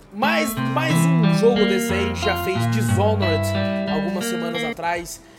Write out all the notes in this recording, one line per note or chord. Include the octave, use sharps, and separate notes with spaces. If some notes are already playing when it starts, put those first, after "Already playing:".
A3
C3
E3
G3
A#3
F2
F4
A#2
G2
E4
G3
G3
A#3
A#3